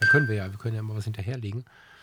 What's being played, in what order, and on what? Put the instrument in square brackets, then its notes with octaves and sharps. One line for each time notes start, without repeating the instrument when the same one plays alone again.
[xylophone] G6